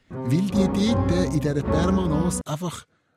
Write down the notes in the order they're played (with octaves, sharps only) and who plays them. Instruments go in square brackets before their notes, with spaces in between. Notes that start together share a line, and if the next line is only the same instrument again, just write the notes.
[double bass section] C3
G#1 D#2 F#3 A#3 B3 C#4
F1 B1 G2 C4 C#4
C3
B1 E2 G#2 F#3 A3 C#4
F#3 B3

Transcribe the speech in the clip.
Weil die dort in dieser Permanence einfach,